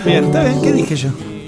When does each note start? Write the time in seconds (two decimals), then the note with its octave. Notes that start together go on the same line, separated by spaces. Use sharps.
0.05 D3 F#3 A3 D4
0.61 E3 G#3 C4